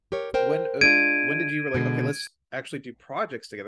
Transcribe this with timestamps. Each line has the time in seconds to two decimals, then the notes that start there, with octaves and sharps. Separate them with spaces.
0.12 G4 A#4 C#5
0.34 A#4 C5 G5
0.81 G#3 D4 F4 G#6 D7 D#7
1.74 B2 D3 G#3